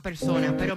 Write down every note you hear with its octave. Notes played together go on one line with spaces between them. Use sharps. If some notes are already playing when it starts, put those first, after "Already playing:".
D#3 C4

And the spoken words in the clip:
personas, pero